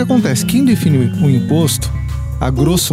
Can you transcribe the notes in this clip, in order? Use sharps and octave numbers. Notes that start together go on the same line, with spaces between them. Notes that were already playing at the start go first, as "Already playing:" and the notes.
Already playing: A#2 F3
G#3
G#3
F3
F3
G#2
F#3
F#3
F#3
A#3
G#2
C3
C#2
C3
C#2
C#2
C#2
F4